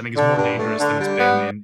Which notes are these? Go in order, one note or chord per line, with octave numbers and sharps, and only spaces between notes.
D3 D4
G2
A3
D3
G3
B3